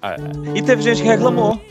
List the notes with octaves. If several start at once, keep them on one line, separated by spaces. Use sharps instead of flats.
D3
D3
D3
F#3
F3
F3